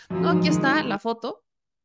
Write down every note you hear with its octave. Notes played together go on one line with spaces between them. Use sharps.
F#2 F3
G#2
D#3 G#3